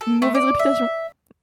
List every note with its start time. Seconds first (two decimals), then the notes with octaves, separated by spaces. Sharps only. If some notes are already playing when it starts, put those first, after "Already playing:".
0.01 A4
0.22 A3
0.35 D5
0.59 E5